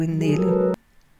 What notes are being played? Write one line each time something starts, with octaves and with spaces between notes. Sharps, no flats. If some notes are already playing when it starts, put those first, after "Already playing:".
F#3
G#4
F#3 A4
A#4
G#3 B4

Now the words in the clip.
en nælle.